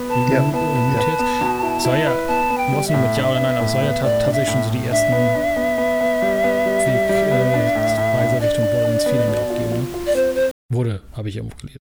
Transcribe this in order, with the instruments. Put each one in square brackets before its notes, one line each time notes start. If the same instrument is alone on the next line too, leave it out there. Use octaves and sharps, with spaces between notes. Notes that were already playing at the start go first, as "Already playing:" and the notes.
Already playing: [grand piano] B3
[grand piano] B4 [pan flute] A5
[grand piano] E4
[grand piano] B3 [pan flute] A5
[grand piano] B4
B4
B3
B2
E4
E4
B4
[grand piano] B3 [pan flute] A5
[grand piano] B3
[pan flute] G5
[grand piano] G3
[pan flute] E5
[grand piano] A2
D4
B3
A2
B3
[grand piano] A2 [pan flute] D5
[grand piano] D4
[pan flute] E5
[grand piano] A2
A2
[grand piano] D4 [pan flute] E5
[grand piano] B3
D4
B3
B3
B3
G3
B3
G3
G3
G3
B3
D4
A2
A2
D4
[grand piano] D4 [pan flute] D5
[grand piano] D4
D4
B3
B2
F4
F4
F4
[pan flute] D5
[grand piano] C4 [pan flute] C5
[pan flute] C5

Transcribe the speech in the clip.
New, ja. Äh, New ja. Tales? Soll ja, du brauchst nur mit Ja oder Nein, aber es soll ja tatsächlich schon so die ersten Wegweise äh, Richtung Borderlands 4 dann ja auch geben, ne? Wurde, habe ich irgendwo gelesen.